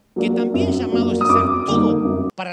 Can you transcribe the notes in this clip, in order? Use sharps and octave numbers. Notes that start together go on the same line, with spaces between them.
F#3 A#3 D4
F#2
F#3 A#3 D4
D#6
F#2 D6
D3 G3 A#3 D#4
F#2